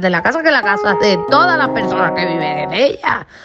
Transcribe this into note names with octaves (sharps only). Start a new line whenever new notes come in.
A5
G#4
A#4
C3
D#3
F#3
F#5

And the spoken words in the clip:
de la casa, que la casa es de todas las personas que viven en ella.